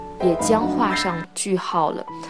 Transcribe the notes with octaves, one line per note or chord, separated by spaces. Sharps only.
G#4 B4 C5 D#5 E5 G5
G1 A2 F3 D#4 F5 B5
D3 F#3 D4 D#4
B5 E6 G6 A6 A#6 C7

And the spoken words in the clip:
也将画上句号了，